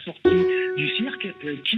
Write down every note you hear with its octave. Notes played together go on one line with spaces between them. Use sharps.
F#4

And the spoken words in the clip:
sortie du cirque, euh, qui